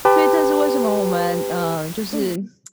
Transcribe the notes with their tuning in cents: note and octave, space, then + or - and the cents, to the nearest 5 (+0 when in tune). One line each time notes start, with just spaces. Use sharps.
G4 +20 B4 +30 A5 +0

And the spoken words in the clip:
所以这是为什么我们呃，就是